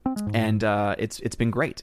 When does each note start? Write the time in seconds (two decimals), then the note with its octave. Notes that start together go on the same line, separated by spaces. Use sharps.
0.06 C4
0.16 G#3
0.27 G#2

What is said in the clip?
and uh, it's it's been great.